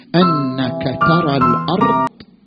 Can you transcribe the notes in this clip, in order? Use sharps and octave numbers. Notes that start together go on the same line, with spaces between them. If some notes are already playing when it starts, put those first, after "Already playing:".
C3 C6 E6
E3
E2 D6 F6
E2 C6 E6
C3 A#5 D6